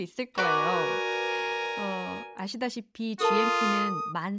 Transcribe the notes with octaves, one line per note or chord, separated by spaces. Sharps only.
F#4 A#4 B4 D5 G#5
F4 A4 A#4 A5 D#6